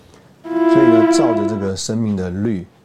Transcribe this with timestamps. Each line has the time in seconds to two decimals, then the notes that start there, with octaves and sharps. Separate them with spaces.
0.48 E4 F4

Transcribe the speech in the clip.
所以呢，照着这个生命的律